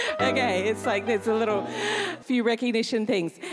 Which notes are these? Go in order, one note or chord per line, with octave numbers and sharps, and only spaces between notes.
D#5
G2 G3 B3 D#4 E5
E5
G5
G#5
B2 A#3 D#4 G#5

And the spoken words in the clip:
Okay, it's like there's a little few recognition things.